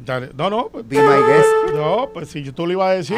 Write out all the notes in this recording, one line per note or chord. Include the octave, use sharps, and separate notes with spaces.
A4
G#4
A4